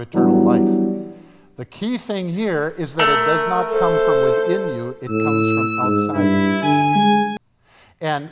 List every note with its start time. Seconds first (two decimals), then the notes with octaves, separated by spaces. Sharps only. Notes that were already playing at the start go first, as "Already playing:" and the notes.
0.13 E3 F#3 G3 B3 D4 E4
2.99 A3 A#4
3.69 A4 C5
5.09 A2 E6
5.83 G#2
6.15 G2 E4
6.63 D3 G#5
6.95 G#3